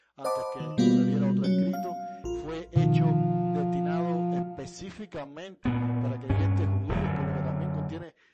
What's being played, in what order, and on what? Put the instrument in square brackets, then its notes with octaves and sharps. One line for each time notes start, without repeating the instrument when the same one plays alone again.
[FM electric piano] C5 D#5 F#5 A5 B5 D6
D#3
B2 G3 A#3 B3 F4 F#4
F#3 C#4
F5
A1 F4
[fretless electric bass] B2 D#3 [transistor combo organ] F3
[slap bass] A#2 B3
G2 C#4
D#1 E2 F#3
F#2 D3